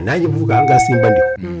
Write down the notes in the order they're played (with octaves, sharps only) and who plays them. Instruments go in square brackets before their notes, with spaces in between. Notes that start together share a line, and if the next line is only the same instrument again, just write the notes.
[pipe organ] A2
F#5
C5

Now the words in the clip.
nanjye mvuga ahangaha simba ndiho.